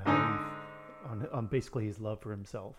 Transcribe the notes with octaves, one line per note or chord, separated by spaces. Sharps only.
G#2 D3 D#4 G#5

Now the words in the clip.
how he, f- on on basically his love for himself.